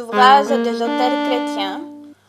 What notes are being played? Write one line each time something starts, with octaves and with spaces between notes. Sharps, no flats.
G#3
A#3
D4